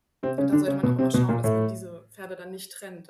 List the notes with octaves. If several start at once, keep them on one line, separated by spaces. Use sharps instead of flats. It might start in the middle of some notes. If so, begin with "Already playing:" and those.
C3 C4
C#3 C#4
D3 D4
C#3 C#4
B2 B3
C3 C4
B2 B3
A#2 A#3
A2 A3